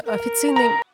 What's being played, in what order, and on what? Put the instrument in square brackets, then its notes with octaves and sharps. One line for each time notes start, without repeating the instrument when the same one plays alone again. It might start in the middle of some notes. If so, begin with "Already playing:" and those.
[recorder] A#4
[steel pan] A#5